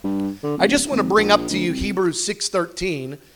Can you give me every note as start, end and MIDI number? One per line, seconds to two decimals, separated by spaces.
0.04 0.29 43
0.43 0.57 50
0.57 0.78 26
0.91 1.09 32
1.17 1.47 34
1.50 1.66 38
1.68 1.93 36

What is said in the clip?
I just want to bring up to you Hebrews 6:13